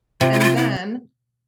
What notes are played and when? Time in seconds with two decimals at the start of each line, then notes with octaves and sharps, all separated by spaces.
0.21 C3 F4
0.33 F4
0.40 E4
0.44 F4
0.56 E4